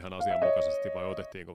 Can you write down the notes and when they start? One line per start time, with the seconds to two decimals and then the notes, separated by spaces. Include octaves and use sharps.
0.20 F5
0.30 E5
0.42 C#5 D#5